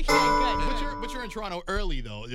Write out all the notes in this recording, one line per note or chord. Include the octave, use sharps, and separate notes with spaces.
D4 A4 B4 C5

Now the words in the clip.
okay, good. But you're but you're in Toronto early though.